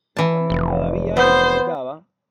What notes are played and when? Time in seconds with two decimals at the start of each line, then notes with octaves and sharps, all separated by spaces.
0.17 E3 A5
0.50 F1
1.17 B3 B4 C5